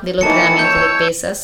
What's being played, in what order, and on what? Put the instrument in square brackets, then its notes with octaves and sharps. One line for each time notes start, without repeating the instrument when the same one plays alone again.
[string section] D#3 E3 [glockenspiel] A5 C#7
[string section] C#5 E6 [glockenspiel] G6